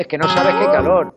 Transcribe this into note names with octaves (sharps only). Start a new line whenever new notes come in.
F#3
G#4
C#4
F#3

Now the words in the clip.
Es que no sabes qué calor.